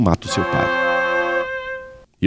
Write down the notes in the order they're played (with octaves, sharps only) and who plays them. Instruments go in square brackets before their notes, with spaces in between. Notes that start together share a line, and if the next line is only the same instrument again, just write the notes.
[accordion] F3 C4 C#5 [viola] C5